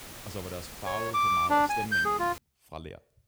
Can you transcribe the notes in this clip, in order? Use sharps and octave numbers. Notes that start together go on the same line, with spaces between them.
C#5
D6
D4
G#5
G6
G#4
F4